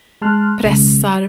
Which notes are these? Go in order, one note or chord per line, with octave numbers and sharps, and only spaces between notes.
G#3 A5 C6 F6 F#6
B1 C#3 G#3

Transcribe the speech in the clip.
pressar